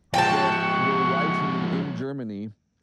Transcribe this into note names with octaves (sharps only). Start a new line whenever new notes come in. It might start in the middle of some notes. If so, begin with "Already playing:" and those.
F3 G#3 F#5 G5 A5 C#6